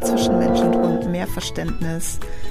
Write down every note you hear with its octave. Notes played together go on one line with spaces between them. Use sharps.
A2 D#3 F3 A#3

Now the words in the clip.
zwischen Mensch und Hund mehr Verständnis,